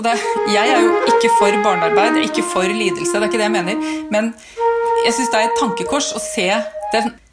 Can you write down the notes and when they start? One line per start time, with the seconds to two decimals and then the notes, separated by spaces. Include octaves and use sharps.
0.11 G#4
0.23 A#4
0.34 G#4
0.66 D#4
0.75 F4
0.90 G#4
1.01 C5
1.06 A#4
1.38 G#4
2.01 D#4
2.25 D#4
2.33 F4
2.98 F4
3.61 D#4
4.57 A#4
4.89 A#4
5.85 D#5
6.81 G#5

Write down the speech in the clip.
Det, jeg er jo ikke for barnearbeid, ikke for lidelse, det er ikke det jeg mener. Men jeg syns det er et tankekors å se den